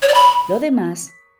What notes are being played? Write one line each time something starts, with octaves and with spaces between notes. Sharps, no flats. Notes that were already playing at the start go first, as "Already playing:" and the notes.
C#5
D5
B5